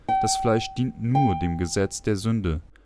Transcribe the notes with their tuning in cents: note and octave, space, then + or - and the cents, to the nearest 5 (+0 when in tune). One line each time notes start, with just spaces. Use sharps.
G5 -35
G5 +15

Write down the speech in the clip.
das Fleisch dient nur dem Gesetz der Sünde.